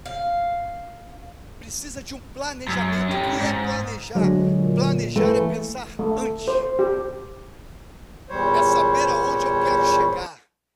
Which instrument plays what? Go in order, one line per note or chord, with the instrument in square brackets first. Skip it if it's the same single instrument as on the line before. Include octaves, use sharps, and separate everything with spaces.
[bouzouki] F5
[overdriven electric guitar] F#2
C#4 G4
G#2
[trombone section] D2 [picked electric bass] D3 F#3 G#3
[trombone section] A#2
[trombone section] E3 [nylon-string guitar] A3 [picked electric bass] A#3
[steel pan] A3
C5
G4
[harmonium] E2 A#2 G3 C5 C#5